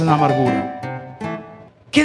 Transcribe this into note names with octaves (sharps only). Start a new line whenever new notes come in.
D3 F#5
G5
D5 F#5
G3 C4 E4
C3
E3 A3